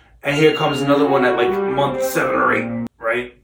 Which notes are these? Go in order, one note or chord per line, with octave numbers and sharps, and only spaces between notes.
F6
C#3
F#4
G3
C4
A#2